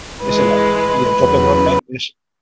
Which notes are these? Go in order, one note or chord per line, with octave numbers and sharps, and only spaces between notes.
G#2 E3 G#3 B4
E2 C#3 F#3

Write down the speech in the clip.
es el alma y el yo que duerme es